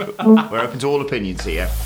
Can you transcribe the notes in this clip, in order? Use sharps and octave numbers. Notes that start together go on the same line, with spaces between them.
A3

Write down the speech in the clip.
We're open to all opinions here.